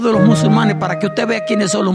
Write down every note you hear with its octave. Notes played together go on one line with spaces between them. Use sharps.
D#3 C#5
D#5
G5
F5
D#5